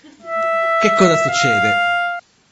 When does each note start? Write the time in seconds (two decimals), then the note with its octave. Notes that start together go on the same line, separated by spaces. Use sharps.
0.23 E5
1.29 F5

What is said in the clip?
Che cosa succede?